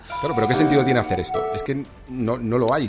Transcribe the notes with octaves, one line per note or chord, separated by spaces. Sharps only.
F5 B5 D7
F#5
D#2 A#3
A4 E5 D6